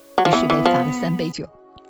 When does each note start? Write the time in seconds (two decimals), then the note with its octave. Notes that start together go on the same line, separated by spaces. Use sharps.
0.18 F#3
0.25 F3
0.33 E3 B3
0.50 E3
0.66 F3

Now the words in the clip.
于是被罚了三杯酒。